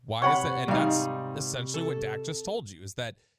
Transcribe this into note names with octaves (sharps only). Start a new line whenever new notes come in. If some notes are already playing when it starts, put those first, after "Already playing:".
C3 C#5 F#5 B5 C#6
G#2 G3 D#4 F5
A4